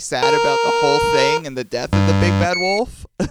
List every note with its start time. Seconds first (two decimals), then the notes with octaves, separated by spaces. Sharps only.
0.23 A#4
1.93 G2
2.53 C#7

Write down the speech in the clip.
sad about the whole thing and the death of the Big Bad Wolf.